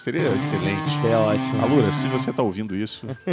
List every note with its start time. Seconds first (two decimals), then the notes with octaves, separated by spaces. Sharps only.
0.19 D#3
0.25 A#2
0.30 C3
0.41 D3
0.52 D#3
0.63 D#3
0.86 D3
1.09 D#3
1.31 C3
1.54 C3
1.76 D3
1.98 C3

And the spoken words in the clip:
Seria excelente. Seria ótimo. Alura, se você está ouvindo isso,